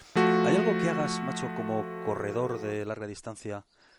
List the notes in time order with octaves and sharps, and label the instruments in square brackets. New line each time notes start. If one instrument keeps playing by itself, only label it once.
[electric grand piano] F3 A3 F#4